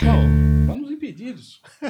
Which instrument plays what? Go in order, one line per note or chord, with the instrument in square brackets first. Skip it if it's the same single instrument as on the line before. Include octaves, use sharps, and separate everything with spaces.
[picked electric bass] D2